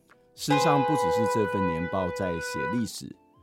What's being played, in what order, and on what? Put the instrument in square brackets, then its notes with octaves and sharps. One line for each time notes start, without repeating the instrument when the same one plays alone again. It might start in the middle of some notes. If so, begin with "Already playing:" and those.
[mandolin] G#4 C5 [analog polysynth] B4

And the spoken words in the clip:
事实上，不只是这份年报在写历史，